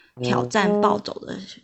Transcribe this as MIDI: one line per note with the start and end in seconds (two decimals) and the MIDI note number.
0.20 0.44 47
0.59 0.94 56